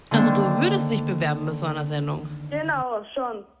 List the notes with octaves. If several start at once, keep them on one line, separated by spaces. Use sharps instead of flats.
D3 D#3 A#3 C4 D4